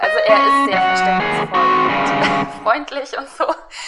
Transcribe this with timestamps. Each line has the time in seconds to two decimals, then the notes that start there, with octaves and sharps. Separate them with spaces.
0.04 D#5
0.29 C#4
0.73 F#3 F#5
1.20 D#2 G#4
1.54 C4 F#4
1.88 G2 C#3